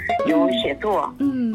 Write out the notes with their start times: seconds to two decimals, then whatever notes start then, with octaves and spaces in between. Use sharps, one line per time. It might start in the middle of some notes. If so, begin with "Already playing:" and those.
0.09 F5
0.19 C#5
0.29 E5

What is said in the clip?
有写作。嗯。